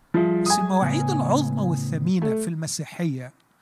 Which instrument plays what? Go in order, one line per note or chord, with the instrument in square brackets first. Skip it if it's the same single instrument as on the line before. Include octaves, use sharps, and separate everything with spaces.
[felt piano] F3 [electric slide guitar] G3 G#4 E5
[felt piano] G#5 D#6
[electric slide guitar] A2 C#3 B3
[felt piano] A3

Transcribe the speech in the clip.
بس المواعيد العظمى والثمينة في المسيحية